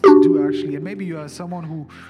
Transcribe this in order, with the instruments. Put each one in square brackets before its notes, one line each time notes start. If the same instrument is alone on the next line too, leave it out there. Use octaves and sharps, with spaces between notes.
[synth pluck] D4 F#4 G4